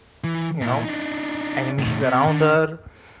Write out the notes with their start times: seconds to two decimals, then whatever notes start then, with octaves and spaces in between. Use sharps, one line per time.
0.24 E3
0.62 A#2 E4
0.84 D4 D#4
1.78 A2 D#3
2.03 C3
2.28 D3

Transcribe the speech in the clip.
you know enemies around her.